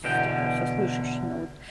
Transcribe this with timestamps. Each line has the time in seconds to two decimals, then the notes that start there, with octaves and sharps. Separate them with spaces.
0.04 E2 B2 D3 G5